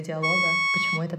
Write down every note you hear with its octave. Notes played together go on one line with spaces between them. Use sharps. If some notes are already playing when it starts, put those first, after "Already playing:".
C#6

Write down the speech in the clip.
диалога, почему это